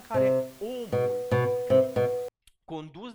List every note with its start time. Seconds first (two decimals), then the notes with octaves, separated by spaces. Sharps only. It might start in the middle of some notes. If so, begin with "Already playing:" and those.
0.14 C3
0.92 B2
1.31 B2
1.70 C3
1.96 B2